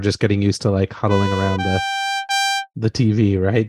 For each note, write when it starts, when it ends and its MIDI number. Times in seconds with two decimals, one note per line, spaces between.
1.09 1.57 71
1.59 2.22 79
2.30 2.60 79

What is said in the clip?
just getting used to like huddling around the the TV, right?